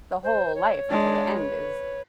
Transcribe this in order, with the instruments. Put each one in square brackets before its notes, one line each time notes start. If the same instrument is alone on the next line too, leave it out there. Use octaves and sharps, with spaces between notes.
[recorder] C5
C#5
[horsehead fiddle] G#3 D4
B4